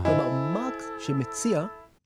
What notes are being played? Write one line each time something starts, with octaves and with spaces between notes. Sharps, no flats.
E4 A4 C5 D#5 G#5